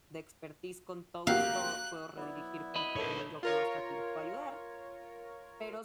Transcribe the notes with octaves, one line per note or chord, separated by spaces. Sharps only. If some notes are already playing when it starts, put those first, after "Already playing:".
A#3 F#4 G4 F5 F#6
F#3 B3 E4 D5
D#5 B5
D#3 A3 A4 B4 C#5
F4 A#4 C#5